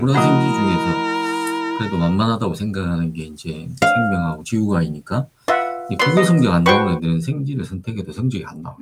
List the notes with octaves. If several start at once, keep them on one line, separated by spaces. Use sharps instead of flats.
F3 A3 E4 F#4 A#4 D#5
F5
F4 B4 E5 F#5
F#3 B3 C6
D#5
F#4 B4 C5 G5 C#6